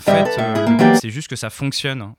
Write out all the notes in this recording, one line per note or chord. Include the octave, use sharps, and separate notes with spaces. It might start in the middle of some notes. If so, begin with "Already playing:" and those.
G#2 D3 G3 G4 D#5 E5
A4 B4
A2 E5
E4 G#4
A#3
E3 F#3 A#3 G4 D5